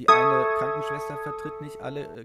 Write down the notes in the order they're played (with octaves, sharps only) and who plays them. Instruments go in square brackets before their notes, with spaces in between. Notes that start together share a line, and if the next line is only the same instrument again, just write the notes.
[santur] A4 E5 C#6 [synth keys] D#6 G#6